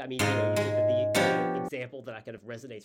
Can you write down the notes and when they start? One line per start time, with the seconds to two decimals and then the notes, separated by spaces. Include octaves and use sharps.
0.19 G#2 F4 D#5 C6
0.56 G#3
1.15 F3 B3 D4 G4 C#5